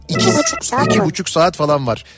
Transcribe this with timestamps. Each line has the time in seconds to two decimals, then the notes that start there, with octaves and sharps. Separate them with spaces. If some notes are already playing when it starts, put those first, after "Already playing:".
0.15 A#2 F#3 A3 E5
0.78 A#2 F#3 A3 D#5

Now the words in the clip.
İki buçuk saat iki buçuk saat falan var.